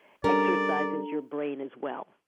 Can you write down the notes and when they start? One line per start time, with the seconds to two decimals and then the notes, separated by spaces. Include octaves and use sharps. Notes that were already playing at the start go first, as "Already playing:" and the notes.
0.24 G3 C#4 D4 A4 A#4 D5 A#5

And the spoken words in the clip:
exercises your brain as well.